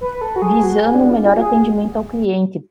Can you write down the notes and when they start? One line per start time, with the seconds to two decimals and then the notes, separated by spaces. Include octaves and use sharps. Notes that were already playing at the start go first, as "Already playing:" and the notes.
0.01 B4
0.21 A4
0.36 F#4
0.42 G#4
0.64 F#4
0.79 G#4
0.95 D4
1.11 F4
1.25 G#4
1.37 F#4
1.41 G#4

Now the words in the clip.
visando um melhor atendimento ao cliente.